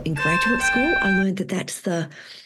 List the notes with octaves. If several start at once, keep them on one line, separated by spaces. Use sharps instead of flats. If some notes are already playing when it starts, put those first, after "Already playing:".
C5 A5
G5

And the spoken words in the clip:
In graduate school, I learned that that's the